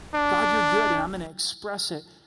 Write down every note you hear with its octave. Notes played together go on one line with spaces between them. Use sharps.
D4